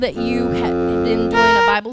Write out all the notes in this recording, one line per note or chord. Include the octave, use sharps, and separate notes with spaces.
F2
A#4